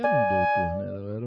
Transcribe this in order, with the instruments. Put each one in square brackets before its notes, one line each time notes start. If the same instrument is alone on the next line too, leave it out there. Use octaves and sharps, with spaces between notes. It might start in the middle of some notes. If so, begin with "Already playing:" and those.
[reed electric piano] D5 [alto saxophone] G#5